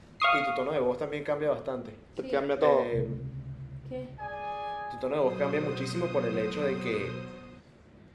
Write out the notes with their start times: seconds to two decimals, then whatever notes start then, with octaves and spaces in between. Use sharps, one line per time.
0.20 F5 C#6 D#6 C7
2.92 C#2 C3
4.19 G#4 D5 G#5
5.17 B2 F#3 C5 D#6